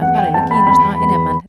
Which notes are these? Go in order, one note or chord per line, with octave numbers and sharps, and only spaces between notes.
E2 F#5
G5
E2 A5
B5
E2 B5
E2